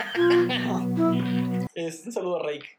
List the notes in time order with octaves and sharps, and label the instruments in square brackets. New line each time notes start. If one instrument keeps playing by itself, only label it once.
[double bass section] B2 F#3 B3 [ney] F4
[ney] E4